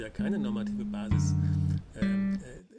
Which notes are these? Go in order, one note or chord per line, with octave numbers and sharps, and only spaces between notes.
G#3
F#2 D3
G3